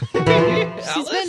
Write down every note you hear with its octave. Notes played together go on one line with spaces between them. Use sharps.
F#4
E3
F3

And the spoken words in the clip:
She's